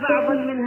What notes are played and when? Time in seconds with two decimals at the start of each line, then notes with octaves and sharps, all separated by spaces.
0.09 D4
0.29 D4